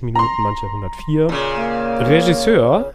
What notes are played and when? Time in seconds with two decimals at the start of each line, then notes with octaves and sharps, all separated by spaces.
0.15 A#5 C6
1.29 A#2 C#3
1.57 A#3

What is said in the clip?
Minuten, manche 104. Regisseur